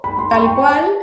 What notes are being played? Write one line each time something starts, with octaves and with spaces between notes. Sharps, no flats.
B5
C6
C#6
G5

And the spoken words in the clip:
tal cual,